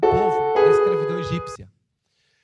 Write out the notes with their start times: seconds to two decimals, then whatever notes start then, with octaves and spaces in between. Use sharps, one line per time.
0.02 F#4 A4
0.55 G#4 B4